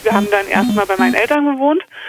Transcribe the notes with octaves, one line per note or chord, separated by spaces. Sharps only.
G#3
G#3
B3
G#3
B3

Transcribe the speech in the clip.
Wir haben dann erstmal bei meinen Eltern gewohnt,